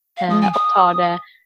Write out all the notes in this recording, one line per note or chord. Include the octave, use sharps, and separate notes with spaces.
F5
D#6
G#5
D#6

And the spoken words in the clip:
Eh, mm. och tar det,